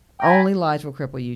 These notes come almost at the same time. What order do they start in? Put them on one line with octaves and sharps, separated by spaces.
G5 A#5 G#5 B5